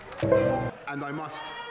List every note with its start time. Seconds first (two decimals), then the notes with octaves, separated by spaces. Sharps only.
0.22 C2 C#5
0.32 C5
0.41 B2 D5
0.50 G5